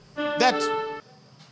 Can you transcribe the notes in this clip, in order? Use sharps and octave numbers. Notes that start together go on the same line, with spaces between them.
D4
A4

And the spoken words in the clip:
that